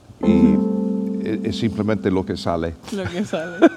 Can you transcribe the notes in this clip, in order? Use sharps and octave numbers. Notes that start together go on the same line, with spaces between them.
G3 A3 C4 A4